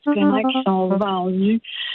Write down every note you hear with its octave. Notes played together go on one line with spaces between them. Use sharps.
D4
D4
C4
C4
C4
G3